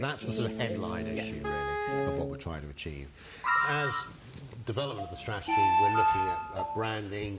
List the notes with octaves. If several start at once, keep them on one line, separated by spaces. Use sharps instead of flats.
A2
G#4
C#3
B5 C6 D6 E6 F6 A#6
F5
E4 G5 A5 D7
D#6 F6
D5 A5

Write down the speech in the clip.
that's the sort of headline yeah. issue, really, yeah. of what we're trying to achieve. As development of the strategy, we're looking at, at branding,